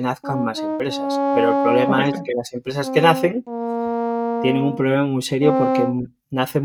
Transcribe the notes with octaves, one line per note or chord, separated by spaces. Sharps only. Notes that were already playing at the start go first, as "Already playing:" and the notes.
C#4
D#4
C#4
C4
A#3
C4